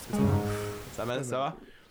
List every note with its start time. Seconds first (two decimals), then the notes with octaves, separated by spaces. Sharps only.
0.13 G#3
0.18 C#3
0.24 G2
0.29 G#2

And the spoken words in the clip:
ce que ça veut dire. Ça, va, ça va